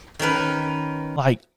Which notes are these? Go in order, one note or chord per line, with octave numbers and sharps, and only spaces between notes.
D#3 C#4 A#4 B4